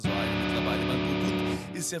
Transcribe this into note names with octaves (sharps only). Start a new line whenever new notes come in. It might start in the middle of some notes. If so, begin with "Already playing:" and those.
F#3 D4